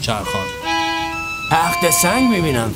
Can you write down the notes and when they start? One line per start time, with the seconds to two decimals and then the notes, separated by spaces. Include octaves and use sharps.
0.24 B4
0.63 E4 G#5
1.12 E6
1.61 F4 D7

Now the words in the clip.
چرخان تخت سنگ می‌بینم